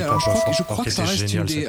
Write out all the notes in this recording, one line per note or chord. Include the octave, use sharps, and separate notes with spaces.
D6
B5
E5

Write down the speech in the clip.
Alors, je crois que, je crois que ça reste une des.